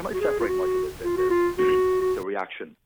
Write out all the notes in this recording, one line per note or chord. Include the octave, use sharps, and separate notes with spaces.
F#4
G#4
F4
F#4
F4
F#4
F4
F#4
F#4